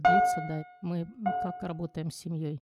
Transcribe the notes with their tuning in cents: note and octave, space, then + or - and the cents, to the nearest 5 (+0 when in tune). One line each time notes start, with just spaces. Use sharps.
F#5 -45
F#5 -40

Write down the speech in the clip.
длится, да. Мы как работаем с семьей?